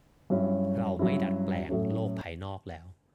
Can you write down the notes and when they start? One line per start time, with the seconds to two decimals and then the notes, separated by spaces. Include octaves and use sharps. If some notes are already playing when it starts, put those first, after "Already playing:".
0.30 G2 F#3 C#4 E4
0.99 G2 F#3 C#4 E4
1.68 A2 F#3 A3 C#4